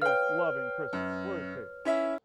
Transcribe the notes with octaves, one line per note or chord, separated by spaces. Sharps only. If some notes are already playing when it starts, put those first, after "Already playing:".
B4 C#5 F5 G5 F6
F#2
C#4 E4 E5